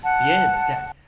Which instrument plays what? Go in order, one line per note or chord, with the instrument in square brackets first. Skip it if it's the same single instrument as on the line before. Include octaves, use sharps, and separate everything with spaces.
[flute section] F#5 A5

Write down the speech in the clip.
别人的债。